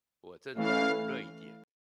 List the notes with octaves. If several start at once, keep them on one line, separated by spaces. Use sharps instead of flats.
E3 A3 C#4 F5